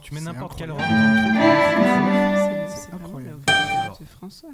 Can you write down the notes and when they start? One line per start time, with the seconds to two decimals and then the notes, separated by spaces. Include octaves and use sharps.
0.80 A2 G5
1.35 D4 E4
1.77 G3 B3
2.10 D4
3.48 G5